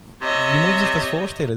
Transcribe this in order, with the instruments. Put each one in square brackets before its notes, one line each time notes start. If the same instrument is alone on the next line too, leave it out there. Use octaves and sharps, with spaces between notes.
[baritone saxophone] C3 [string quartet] C#5 D#5 E5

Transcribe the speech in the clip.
wie muss man sich das vorstellen?